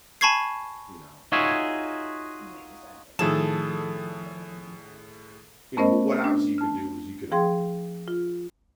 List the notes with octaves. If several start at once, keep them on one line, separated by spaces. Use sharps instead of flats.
G#5 A5 B5 C#6 G#6 C7
D#4 F4 F#4 G#4 C#5 E5
A2 D#3 F3 D#4 G#4 A4 E7
A3 B3 C#4 A#4 C5 D#5
D4
A5 F6
F3 G#4 G5 C6
F4